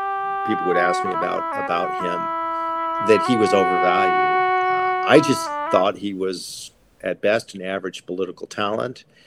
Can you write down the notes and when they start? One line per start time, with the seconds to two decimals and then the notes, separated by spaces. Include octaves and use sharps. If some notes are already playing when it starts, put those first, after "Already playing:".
Already playing: G4
0.74 F#4
1.05 F#4
1.13 E4
1.22 F#4
1.37 E4
1.52 C#4
1.68 G4
1.84 F#4
2.00 E4
3.26 F#4
5.15 E4
5.47 D4
5.67 E4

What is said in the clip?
people would ask me about about him that he was overvalued. Uh, I just thought he was at best an average political talent.